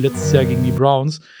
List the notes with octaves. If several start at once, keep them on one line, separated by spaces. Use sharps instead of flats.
B3
F#2
D3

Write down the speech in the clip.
letztes Jahr gegen die Browns,